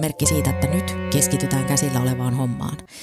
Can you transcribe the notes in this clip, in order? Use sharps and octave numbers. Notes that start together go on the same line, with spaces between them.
F2 F#3 F#4 C5 C7